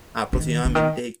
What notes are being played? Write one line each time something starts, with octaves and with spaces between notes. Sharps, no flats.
D#3
D3
D#3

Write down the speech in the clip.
a aproximadamente